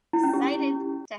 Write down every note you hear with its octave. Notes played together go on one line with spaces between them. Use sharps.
E4
C#4
G4